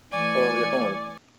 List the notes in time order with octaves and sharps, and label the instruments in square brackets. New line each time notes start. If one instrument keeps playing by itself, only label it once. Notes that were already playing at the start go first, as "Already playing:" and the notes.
[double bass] E3 A3 [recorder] D5 [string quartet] G#5 C#6 [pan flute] D6